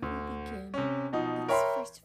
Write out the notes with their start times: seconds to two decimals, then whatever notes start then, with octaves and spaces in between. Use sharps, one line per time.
0.02 D2
0.74 C3 C#4
1.13 B2 F3 D#4
1.48 A#4 C#5 E5 G5 B5 C6